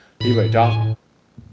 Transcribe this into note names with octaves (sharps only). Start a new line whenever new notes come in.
A2 B5
A2
G#5
A2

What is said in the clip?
李伟章，